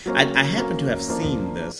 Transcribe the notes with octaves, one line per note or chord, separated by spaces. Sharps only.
F#3 A#3 C#4
F#3 A#3 C#4
F3 A#3 D4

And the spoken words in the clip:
I, I happen to have seen this.